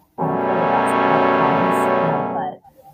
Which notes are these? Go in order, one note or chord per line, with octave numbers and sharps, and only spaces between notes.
F#2 B2 F#3 G3 A3 C#4